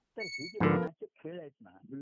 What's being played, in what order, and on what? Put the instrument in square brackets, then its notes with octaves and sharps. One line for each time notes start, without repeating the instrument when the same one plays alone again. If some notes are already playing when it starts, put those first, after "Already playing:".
[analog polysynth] C#7
[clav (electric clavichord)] G#2 D3 [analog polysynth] F3 [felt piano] B3 A4 A#4